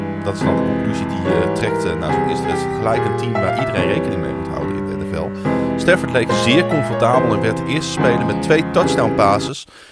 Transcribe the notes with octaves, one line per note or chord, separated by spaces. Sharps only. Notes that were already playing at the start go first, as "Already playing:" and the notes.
Already playing: G2 E3 G#3
F2 C3 E3 G#3
G#2 E3 G3 C#5
A#4
E2 C3 G3 G#4
G#4
G4
A#2 G3 G#4
E5
F5
E5
F2 E3 G3 C#5
G2 G3
F2 C3 E3 G#3
A#2 G#3 C5
C#5
E5
C#5
E2 C3 E3 C5
E2 C#3 F3 G#3
F2 C#3 E3 G3 G#4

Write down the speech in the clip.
dat is dan de conclusie die je trekt eh, na zo'n eerste wedstrijd. Gelijk een team waar iedereen rekening mee moet houden in de NFL. Stafford leek zeer comfortabel en werd de eerste speler met twee touchdown passes